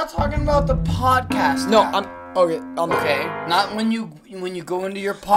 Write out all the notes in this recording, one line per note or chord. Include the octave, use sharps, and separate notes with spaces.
G#2
C3
E3
E3
F#2
F2
G#1 G#4 A#4 B4 C6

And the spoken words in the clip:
not talking about the podcast. No, app, I'm okay. On the, okay. Not when you when you go into your podcast.